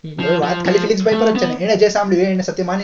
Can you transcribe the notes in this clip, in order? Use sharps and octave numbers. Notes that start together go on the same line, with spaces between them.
F3
F3
F3
A3
B3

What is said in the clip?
હવે વાત ખાલી ફિલિક્સ ભાઈ પર જ છે ને એને જે સાંભળ્યું એને સત્ય માની